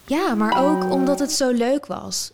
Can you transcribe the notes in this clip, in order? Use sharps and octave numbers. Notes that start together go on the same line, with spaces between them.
E4
F#3 D#4 G5 B5